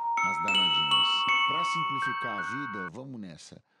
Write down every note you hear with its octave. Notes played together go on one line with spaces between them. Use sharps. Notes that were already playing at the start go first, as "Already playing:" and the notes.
Already playing: A#5
E6 C#7
E7
E6 F#7
C#6 F#7
C#6 C#7
C#6
G6
F#6